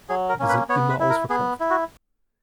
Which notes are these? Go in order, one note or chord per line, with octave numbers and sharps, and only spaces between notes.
F#3 G#4
A#4
A#3 C#4
B4
B3 C#5
B4
E4
A#4
B3 G#4
E4
F#4